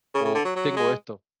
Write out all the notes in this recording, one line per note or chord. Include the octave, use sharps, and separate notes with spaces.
C#3
C#3
D3
F#3
F#3
G#3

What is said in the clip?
O tengo esto,